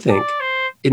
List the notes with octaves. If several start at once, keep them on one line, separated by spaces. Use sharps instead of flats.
D5
C5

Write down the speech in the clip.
think it